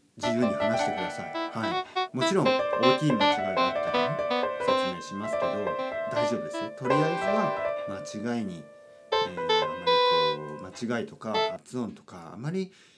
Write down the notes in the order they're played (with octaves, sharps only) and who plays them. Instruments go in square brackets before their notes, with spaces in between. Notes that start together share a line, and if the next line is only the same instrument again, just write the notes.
[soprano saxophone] D4 [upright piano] E5
[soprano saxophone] C4 [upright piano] D5
[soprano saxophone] D4 [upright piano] E5
[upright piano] G5
[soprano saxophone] D4 [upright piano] F#5
[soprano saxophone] D4
E4
E4
F#4
F#4
E4
[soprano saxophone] C4 [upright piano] C5
[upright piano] D5
C5
[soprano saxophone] C4
[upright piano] C5
[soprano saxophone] D4 [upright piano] D5
[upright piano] F#5
E5
[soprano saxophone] C4 [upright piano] C5
[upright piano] E5
D5
D5
[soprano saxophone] B3 [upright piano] E5
[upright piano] D5
[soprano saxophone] B3
[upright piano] C5
B4
[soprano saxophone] C4 [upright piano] C5
[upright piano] E5
D5
[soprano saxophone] C4 [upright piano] C5
[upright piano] C5
[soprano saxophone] C4
[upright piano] E5
[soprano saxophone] D4 [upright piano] D5
[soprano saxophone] E4
[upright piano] B4
[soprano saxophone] G4 [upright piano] C5
[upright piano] E5
D5
E5
D5
[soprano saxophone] A4 [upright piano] C5
[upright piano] B4
[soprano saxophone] A4
[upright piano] C5
[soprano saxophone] B4
[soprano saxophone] A4 [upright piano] E5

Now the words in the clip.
自由に話してください。はい。もちろん大きい間違いがあったらね説明しますけど大丈夫ですよ。とりあえずは間違いに、えー、あまりこう間違いとか発音とかあまり